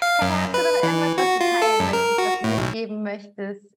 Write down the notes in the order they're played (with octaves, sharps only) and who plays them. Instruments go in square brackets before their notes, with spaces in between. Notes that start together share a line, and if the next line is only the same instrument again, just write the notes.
[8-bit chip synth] F5
F#2
B4
E3
F#4
F4
A4
F#2
A#4
F#4
A2
B1